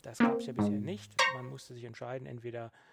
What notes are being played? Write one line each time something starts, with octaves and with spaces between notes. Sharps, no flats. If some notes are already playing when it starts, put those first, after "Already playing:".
A#3 C4
G#2
C5 A#5 C#6 A#6